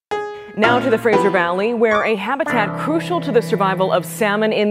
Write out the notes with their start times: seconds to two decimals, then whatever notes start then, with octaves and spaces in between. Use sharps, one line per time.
0.11 G#4
0.64 A#1 C#4 F4 F5
1.12 E3 F3 B3 G4 B4
1.91 C#6 D6
2.46 C2 E3 D4